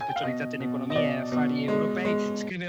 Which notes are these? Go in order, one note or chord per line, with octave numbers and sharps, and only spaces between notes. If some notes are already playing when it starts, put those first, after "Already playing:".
G#5
G5
F5
B2 D#5
B2
D#5
B2 D5
B2
G#3
G#3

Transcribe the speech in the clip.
specializzata in economia e affari europei, scrive